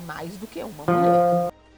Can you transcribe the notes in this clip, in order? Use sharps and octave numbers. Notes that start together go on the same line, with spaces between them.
F3